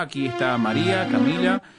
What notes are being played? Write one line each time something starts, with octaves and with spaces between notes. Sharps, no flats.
F4
A2 F5 G5
B3 C#4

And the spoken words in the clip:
Aquí está María, Camila,